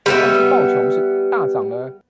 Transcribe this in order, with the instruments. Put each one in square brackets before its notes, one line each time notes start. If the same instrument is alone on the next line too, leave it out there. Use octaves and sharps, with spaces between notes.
[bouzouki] G3 B3 E5